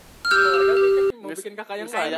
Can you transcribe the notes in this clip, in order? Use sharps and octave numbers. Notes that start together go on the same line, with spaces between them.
F6
G4 E6 G6
G4
G4